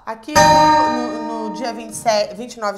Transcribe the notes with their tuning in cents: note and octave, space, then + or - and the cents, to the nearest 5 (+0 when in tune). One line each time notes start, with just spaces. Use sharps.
D#4 -15 D#5 -45 G5 +30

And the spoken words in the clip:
aqui no, no, no dia 27, 29